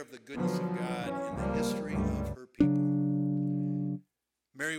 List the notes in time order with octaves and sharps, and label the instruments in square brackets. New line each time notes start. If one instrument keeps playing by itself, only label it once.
[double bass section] D3 F3 F#3 B3
E3 C#4
C#2 F3 G3 A#3
C#2 G2 D3 G3 A3
[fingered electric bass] C#3 F#3 D4